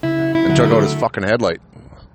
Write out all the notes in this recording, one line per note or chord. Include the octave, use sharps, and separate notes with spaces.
C#3 E4
F#3
E4
D3 F#3
A3
A3